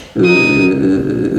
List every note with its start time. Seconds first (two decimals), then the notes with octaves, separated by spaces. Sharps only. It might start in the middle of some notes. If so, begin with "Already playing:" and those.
0.23 D#4 D#6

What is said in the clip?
euh,